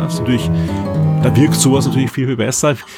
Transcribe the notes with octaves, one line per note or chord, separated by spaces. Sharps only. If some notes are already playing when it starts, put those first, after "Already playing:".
Already playing: E3 D#4
E2
E2
G2 D4
C#4
D#3
C4
A2
E3
A2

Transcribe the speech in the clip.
ja, ist natürlich, da wirkt sowas natürlich viel, viel besser.